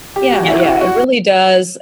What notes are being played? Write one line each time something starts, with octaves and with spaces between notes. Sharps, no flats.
G4
F#4
E4
F#4
F#4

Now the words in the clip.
Yeah, Yeah. yeah. It really does.